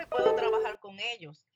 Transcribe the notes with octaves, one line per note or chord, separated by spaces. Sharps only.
D#5
G4
A4